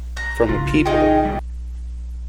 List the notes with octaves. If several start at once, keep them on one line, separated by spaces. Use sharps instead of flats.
A#5 F#6
A2 C#3 F4
D#4 G#4 D#5 G5
B2 G3